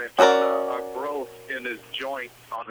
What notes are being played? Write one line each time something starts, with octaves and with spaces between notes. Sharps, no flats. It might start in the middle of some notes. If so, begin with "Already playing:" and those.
C#4 F#4 A4 A#4 D5